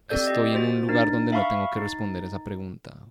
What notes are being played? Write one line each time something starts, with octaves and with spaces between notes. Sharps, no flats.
C4 G4 A4 D5 G6
G4 D#5
F#4 C5 A6
D4 D#4 A#4
E5 F5 A5 B5 C#6 F6
D#4